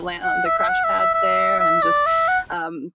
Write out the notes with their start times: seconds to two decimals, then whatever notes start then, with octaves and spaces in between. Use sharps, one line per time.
0.23 F#5
0.46 E5
0.58 E5
0.69 F#5
0.84 E5
0.99 E5
1.14 E5
1.60 E5
1.82 D5
2.06 E5
2.28 F#5